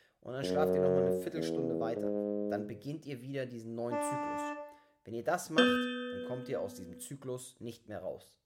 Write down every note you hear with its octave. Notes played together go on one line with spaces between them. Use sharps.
F#2
E2
G#2
D4
B3 B4 G6 G7